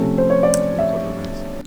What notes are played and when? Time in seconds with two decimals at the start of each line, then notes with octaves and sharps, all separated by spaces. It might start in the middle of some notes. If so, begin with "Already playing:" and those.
Already playing: C3 F3 A3 C#4
0.18 C5
0.30 C#5
0.43 D5
0.78 E5